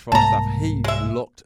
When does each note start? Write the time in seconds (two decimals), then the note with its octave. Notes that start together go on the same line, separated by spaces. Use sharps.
0.12 C2 G#2 A#3 A5 A#5
0.84 G#3 E5